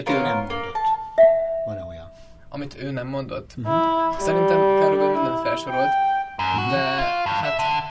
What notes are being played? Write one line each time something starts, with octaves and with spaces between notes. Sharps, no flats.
B3 F4 A#4 C#5
A#3
A5
E5 F#5
E4
G3
E4
G5
F#2
F#4
F4
G2
E5
D3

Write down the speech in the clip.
Amit ő nem mondott. Van-e olyan? Amit ő nem mondott? Uh-huh. Szerintem körülbelül mindent felsorolt, uh-huh. de hát